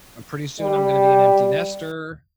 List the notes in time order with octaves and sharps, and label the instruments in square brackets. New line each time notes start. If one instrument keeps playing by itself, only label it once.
[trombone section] G3